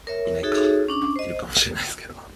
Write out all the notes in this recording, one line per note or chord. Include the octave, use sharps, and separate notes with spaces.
A#4 C#5 E5
D#4 F#4 G#4 A4 C#5 E5
C#4 D4 D6
C5 D#5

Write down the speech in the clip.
いないかいるかもしれないですけど、